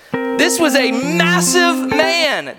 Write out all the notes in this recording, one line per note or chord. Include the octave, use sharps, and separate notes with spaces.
C4 A#4
C4
F3
C4
C4 A4
G4